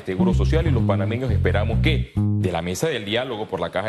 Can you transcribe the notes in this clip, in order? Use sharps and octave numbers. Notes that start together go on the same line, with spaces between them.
F#3
C2
F1
G#2
F1
B1
G#2